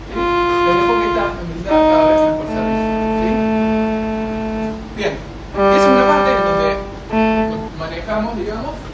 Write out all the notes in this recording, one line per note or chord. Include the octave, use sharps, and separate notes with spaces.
F4
D#4
A3
G3
A3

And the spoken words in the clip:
El enfoque está en brindar cada vez mejor servicio. Bien, y esa es una parte en donde manejamos, digamos,